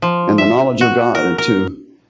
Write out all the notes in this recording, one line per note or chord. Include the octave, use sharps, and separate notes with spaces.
F3
E5
F#4
A#4
A#4